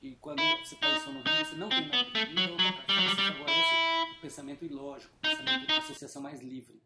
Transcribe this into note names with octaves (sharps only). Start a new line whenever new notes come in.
E4
D#4
D#4
C4
B3
A3
F#3
F#3
G3
F#3
G3
G3
E4
D#4
C4
D#4